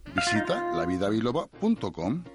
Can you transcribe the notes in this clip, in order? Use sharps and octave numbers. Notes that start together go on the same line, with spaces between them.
F5
F4
D#4
F4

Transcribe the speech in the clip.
Visita lavidabiloba.com.